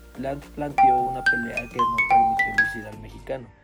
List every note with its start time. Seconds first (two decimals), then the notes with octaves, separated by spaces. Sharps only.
0.78 G5
1.26 G6
1.57 D#7
1.79 C6
1.98 C#7
2.11 G5
2.39 B6
2.58 G#6